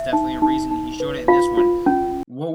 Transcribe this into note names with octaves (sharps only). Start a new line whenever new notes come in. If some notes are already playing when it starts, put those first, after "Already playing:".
Already playing: E5
D#4
D#4
D#4
B4
F4 F5
F4
C#4